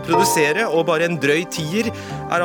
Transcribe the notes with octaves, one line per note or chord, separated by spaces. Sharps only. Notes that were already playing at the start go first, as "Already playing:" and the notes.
F4 A4 F5 A#5